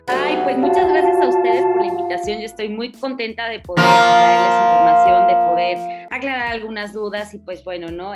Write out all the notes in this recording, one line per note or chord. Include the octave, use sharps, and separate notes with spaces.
D2 F#3 G3 B3
F4 F#4 F5 A5
F3 A#3 F4